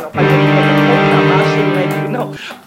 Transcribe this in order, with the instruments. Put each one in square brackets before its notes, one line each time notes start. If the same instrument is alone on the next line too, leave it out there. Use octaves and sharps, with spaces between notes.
[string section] D3 D#3 G3